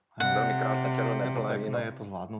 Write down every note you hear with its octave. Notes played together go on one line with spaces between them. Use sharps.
C3 F#5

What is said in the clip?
Veľmi krásne, červené, Je to plné pekné, víno. je to zvládnuté.